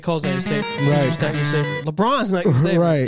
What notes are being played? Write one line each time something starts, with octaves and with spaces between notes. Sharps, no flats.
F#3
G#3
A#4
B4
E3
C#2
D3
B4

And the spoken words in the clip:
Cole's not your savior Future's Right. not your savior LeBron's not your savior right.